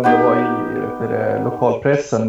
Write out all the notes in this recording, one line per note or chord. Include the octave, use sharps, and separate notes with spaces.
B3 D#4 G4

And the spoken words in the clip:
om det var i vet du, lokalpressen.